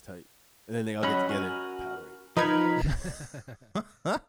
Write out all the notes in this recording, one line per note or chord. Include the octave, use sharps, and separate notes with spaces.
F#3 C#4 D#5 B5
F#4 A#4 G#5
F3 D#4 A#4 B4 B5 G#6